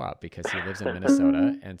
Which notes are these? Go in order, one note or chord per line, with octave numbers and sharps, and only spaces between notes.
C#4